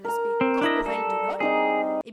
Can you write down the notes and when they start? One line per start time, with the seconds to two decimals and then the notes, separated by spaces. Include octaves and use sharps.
0.05 A#4 A#5
0.41 C4
0.61 D4 E4 D#5
0.86 G3 A4
1.40 C4 D#4 G#4 D#5